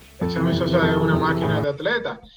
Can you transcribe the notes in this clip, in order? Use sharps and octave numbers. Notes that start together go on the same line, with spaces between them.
F2 A4
C3 E3
F2
C3 E3 A#4
F2 A4
C3 E3 G#4
F2
C3 E3
A2 G#4